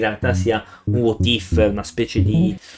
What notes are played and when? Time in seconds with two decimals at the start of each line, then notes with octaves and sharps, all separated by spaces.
0.22 F#2
0.87 G#2
1.20 F#2
1.52 E2
2.18 F#2
2.26 G#2
2.34 E3
2.41 F#3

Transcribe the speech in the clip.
realtà sia un what if, una specie di